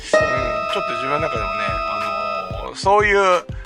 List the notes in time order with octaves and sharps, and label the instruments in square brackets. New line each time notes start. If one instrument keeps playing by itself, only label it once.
[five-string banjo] D#5 [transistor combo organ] E5 D#6